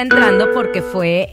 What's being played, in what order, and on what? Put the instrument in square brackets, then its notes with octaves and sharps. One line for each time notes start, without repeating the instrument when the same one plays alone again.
[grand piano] B3 [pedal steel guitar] A4 F#6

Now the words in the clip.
entrando porque fue